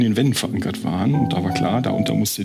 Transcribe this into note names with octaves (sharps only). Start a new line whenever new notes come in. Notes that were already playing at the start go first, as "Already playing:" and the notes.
Already playing: A2 F#3 C4
A2 F#3 C4
F#2 E3 B3 G5
F#5
F#2 E3 B3 E5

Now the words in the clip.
den Wänden verankert waren. Und da war klar, darunter musste